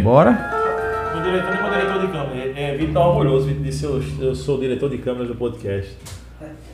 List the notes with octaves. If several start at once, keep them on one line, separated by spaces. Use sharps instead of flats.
G#5
F5
A4
D#5
G5
E5
A#4
A#4
F5
A#4
G4
E5
D2 D4